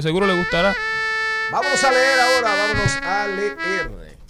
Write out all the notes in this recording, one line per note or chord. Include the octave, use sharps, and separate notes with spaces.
A4
B4
A4
F#4
E4
D4
C#4
C#4
E4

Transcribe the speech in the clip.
seguro le gustará. Vámonos a leer ahora, vámonos a leer.